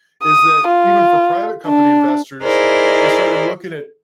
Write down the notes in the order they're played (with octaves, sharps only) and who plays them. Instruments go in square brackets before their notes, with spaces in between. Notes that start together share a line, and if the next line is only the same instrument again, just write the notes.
[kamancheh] D#6
F4
D4
[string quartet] D#4 E4 G#4 A#4 C5 D5